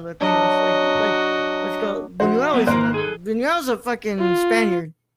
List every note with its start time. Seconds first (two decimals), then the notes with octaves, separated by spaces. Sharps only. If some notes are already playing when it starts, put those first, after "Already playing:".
0.20 F#3 D4 F#4 D#5
2.20 A#1 F#4 C5
2.54 F#3 A3 B3
2.67 G#1 A#3 A#4 C5 F#6
2.94 G#4 A4
4.19 F4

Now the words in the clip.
Latinos. Like, like let's go. Buñuel isn't. Lat- Buñuel's a fucking Spaniard.